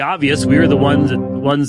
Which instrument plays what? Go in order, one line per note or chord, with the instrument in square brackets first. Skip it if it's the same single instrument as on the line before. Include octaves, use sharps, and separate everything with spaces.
[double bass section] A#1 G2 G3 C4